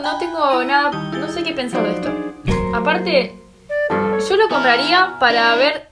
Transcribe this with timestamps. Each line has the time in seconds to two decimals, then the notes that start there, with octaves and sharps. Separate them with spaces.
0.04 G5 G#5 A#5 B5 F#6
0.50 E4 A#5 D#7
0.92 D#3 G3 G4 D#6 G7
1.12 E4 G4 G#4 A6 G7
1.73 F3 F#3 D#4 F#4 C5 D5
2.03 D4 D#4 G#4
2.48 F#3 A#3 A#4 C5
3.69 D5
3.90 G2 F3 A4
4.13 C#5
4.51 B3 E4 G#5 A#5 F6
5.30 D4 E4 A#4